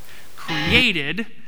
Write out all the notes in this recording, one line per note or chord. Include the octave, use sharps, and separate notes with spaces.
C4 G#4
F2 D#3